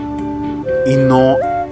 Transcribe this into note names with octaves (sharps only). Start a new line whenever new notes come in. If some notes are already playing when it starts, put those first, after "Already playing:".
Already playing: D4
C5
F5